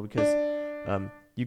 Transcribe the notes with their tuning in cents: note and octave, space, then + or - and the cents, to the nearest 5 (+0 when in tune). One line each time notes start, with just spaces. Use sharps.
D4 +10